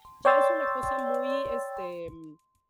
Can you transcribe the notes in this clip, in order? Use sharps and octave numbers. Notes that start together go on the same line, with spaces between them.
C#5 D5 G5 C6 E6 A6